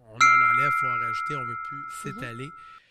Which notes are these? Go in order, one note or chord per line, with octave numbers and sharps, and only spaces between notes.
E6 F6 C7 D7